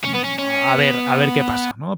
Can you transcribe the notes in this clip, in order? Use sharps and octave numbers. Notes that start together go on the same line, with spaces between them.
C#4
B3
C#4
C#4
B3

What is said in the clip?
A ver, a ver qué pasa, ¿no?